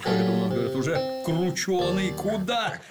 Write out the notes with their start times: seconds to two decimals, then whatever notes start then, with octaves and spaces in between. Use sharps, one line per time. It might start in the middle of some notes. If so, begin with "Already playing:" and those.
0.05 F#3 G3 A3 C#4 F4
0.51 C3
0.95 C4
1.79 D#2 D5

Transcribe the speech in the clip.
как это у нас говорят, уже крученый. Куда?